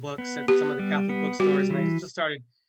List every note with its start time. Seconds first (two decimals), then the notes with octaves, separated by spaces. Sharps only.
0.18 B3
0.48 B3 G4
0.79 G3
1.09 B3
1.40 G3 F#4
1.70 E3